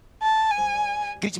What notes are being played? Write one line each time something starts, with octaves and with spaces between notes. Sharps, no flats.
A5
G#5